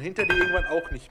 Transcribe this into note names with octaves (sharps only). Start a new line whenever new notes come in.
D#7
G6
G6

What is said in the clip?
hinter dir irgendwann auch nicht